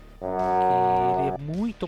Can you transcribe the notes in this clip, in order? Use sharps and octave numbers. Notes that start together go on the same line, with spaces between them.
F#2